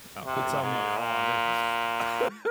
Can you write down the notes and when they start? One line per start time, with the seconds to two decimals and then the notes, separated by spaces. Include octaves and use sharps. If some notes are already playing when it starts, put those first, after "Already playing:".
0.26 C3
0.63 G#2
0.99 A#2